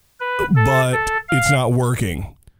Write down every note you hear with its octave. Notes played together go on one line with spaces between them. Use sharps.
B4
A4
A4
F5